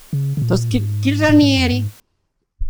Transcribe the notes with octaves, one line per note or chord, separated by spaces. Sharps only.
C#3
C#3
A#2
G#2
G#2
G#2
F2
G#2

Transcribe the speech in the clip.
Entonces, Kir Kir Ranieri